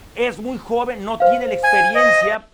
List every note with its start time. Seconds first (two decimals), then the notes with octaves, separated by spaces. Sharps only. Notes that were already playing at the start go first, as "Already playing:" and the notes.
1.20 C5 F5
1.63 G#5
1.94 D#5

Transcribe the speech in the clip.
es muy joven, no tiene la experiencia